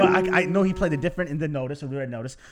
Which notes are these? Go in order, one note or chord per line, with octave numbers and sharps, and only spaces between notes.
F#3